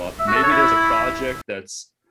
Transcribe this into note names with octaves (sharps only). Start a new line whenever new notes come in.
E5
F#4
A4
C#5
E4